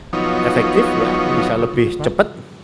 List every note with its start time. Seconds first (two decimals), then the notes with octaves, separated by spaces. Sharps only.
0.13 F3 F#3 B3 D#4 C#5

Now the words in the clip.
efektif ya, bisa lebih cepat, Cepat